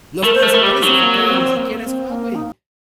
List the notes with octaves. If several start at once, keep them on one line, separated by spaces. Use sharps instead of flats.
A3 A#4
C5
A3 A#4
A3
G3 G4
F#3 C4 D#4
A#3
C4
A#3
C4
A#3
D#4